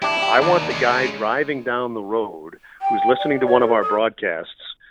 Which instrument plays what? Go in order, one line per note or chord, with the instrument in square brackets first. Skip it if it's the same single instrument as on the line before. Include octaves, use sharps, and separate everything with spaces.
[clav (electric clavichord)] D4 G4 [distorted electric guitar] E4
[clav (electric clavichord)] G4
[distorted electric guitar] D#2 [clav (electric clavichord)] D4
[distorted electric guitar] G#3 C#4
[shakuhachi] G5
D5
C#5
A4
D#6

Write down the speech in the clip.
I want the guy driving down the road who's listening to one of our broadcasts